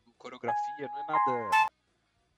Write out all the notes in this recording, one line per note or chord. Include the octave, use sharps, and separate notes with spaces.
G#5
G#5 A#5 C6
A5